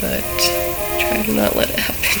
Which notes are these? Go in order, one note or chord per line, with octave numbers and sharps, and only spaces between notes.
F4 C5 D#5
F4 G#4 D#5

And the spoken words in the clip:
But try to not let it happen.